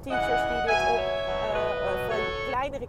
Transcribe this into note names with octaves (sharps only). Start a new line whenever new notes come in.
C#3 E3 D#5 F#5
B2 F#3 E5 G#5
C#5 E5
B2 F#3
B4 D#5
B2 F#3
A4 C#5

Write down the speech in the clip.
teachers die dit op uh, voor kleinere